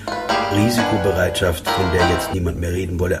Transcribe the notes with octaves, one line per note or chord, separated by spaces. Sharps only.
F4 B4
G3 A#3 G4 G#4
D4 B4 F#5 G#5
D4 E4 F4 G4 A#4
D#3 E3 C4 E4 G5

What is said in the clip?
Risikobereitschaft, von der jetzt niemand mehr reden wolle.